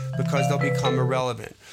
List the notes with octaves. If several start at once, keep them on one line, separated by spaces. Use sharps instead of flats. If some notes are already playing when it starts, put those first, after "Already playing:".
Already playing: C3
E3
C3 D5 F5
C3 B4
C3 A4